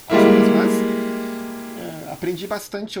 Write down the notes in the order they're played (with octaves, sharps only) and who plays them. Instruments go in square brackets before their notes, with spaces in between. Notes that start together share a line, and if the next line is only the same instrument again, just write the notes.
[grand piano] G3 G#3 A#3 E4